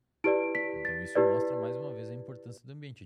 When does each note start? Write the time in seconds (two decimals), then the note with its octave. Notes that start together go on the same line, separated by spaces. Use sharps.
0.24 E4 G4 B4 D5 D7
0.55 B6
0.85 A6
1.15 E4 G4 B4 D5